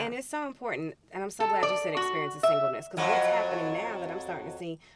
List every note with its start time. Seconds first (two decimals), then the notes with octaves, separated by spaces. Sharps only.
1.40 A4
1.63 D5
1.97 F#4
2.43 E5
2.97 F2 F#3